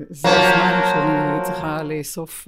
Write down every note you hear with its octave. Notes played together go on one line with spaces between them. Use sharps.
F3 F#3 A#3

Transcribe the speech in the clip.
זה הזמן שאני צריכה לאסוף